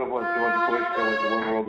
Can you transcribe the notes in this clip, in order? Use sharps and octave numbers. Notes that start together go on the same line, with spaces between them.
F4
C#5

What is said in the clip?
of what George Bush said was the One World